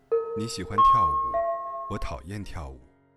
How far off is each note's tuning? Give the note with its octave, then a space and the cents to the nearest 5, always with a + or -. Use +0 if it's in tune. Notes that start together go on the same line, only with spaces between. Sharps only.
A#4 -30
C#6 -45
E5 +40